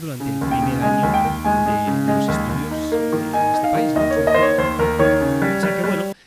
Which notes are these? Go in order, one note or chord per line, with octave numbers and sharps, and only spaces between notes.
C#3
D#2
G5
C#3
G#3 G#5
D#2
G5
D#2
G#3 G#5
G#3
C#3
G#3
D#2
D#2
D#4
A#3
D#3
D#4 G#5
D#4
F5
D#3
D#2 D#5
C#5
A#3
D#5
C5
D#3
C#5
D#2 C5
D#2 A#4
D#3 C#5
C#3
G3
G3
G3